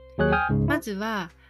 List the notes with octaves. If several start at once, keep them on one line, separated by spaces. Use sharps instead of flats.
D#2 F#3 G#4 C#5 F#6
G5 G#5 D#6 F6 G6
C#2 G#2 C#3
E4